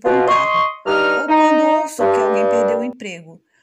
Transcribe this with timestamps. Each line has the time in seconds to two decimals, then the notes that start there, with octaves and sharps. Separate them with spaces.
0.05 B2 F4
0.27 D#5 C6 C#6
0.86 G2 D#4 F6
1.28 D#4
1.99 G2